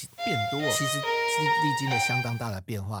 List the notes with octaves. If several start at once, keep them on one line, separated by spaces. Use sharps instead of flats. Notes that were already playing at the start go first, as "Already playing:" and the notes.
F5
D#5
A#4
A#5
G5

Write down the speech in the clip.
变多，其实历经了相当大的变化。